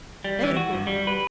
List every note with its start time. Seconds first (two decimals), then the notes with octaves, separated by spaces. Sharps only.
0.24 G3
0.43 E3
0.57 F#4
0.73 G2
0.87 G3
1.07 B4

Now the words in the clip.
Ergo,